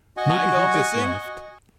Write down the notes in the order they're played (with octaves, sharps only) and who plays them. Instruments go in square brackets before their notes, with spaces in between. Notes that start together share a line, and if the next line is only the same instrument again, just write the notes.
[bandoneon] F#4 D#5 F#5 G#5 C#6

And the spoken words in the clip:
Maybe I go missing. left.